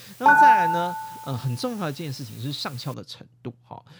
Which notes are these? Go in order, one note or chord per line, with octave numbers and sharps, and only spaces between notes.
A5 F#6